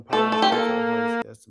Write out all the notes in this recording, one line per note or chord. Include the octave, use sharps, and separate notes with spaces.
A3 A4
A4
G4
A#3 A4